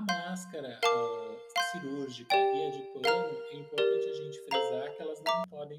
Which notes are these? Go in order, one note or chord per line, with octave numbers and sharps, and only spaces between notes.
F5 C6 G6
A#4 F5 A5 D6
F5 C6 G6
G4 D5 G5
A#4 F5 A#5 F6
G4 A#4 D5
A4 C5 F5 A#5
E5 A#5 D6